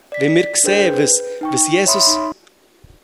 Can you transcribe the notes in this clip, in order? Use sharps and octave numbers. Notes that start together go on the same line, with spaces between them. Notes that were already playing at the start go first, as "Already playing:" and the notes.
D5 B6
D4 G#4 A#4 C5 G5 G6
B4
D#4 G5 C#6
C#5 D#5 E5 B5 C6 D#6
D#4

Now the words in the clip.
wenn wir sehen, was, was Jesus,